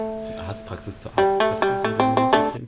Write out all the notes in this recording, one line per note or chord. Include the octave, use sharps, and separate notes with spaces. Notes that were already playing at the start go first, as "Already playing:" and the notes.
Already playing: A3
G3
A3
G3
A3
C4
C4
A3 D4